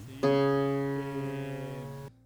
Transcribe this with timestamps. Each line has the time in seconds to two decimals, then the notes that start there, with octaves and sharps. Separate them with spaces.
0.23 C#3 G#4